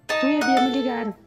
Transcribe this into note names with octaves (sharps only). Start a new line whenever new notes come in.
D#4 A5
F#5
A4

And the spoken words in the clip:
tu e a Bia me ligaram.